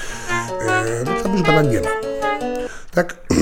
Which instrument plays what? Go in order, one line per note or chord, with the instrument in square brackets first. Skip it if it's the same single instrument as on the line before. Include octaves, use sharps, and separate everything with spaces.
[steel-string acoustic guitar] A#2
[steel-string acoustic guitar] A#2 [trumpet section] F4
[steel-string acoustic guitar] F#3
[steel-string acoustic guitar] D4 [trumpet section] F#4
[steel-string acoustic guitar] A2
[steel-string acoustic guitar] A#3 [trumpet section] G4
[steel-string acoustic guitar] A#3
[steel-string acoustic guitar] A3 [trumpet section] G#4
[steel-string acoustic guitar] C#4
[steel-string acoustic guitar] A3 [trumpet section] A4
[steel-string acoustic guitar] C#4
[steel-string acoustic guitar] D4 [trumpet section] G#4
[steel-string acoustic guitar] B3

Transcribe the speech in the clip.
e, no tam już badań nie ma. Tak,